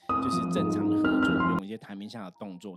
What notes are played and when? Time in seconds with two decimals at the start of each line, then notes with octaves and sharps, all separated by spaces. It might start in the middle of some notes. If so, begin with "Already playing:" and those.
0.09 C4 D#6
0.33 F3
0.56 G#2
0.81 D#4
1.04 C4 F6
1.23 F6
1.28 F3
1.40 C6